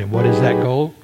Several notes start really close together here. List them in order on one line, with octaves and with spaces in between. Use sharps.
F#3 B4 G#4 G4 D#4